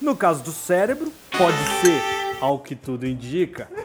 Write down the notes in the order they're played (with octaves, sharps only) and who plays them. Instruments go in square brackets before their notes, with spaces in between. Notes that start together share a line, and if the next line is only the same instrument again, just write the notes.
[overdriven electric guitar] C#3 G#3 [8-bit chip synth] F#4 D#5
[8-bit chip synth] A4
[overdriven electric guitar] G4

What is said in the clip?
No caso do cérebro, pode ser, ao que tudo indica,